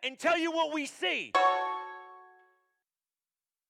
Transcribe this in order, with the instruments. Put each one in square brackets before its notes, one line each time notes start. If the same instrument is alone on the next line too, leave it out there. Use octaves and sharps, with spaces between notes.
[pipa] F#4 A4 C#5